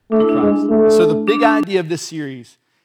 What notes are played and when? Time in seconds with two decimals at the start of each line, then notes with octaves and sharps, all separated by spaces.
0.11 A3 D4
0.20 E4
0.29 D4
0.41 G#3
0.70 A3
1.28 D4
1.43 D4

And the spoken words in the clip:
to Christ. And so, the big idea of this series